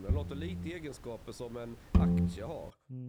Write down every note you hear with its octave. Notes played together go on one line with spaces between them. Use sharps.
F2
F2